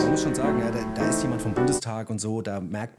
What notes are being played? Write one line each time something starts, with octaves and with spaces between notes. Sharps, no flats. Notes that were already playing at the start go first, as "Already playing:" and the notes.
Already playing: D#3 G3 C4 D#4 F#4
A2 F#3 A3
E3 A3 C4 D#4
G3 B3 D4 F#4